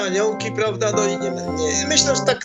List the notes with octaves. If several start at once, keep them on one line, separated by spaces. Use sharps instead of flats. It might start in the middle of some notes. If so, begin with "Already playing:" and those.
Already playing: C4
G3
A#2
A#2
F3 C4
F3
F2 C4
G3
C#3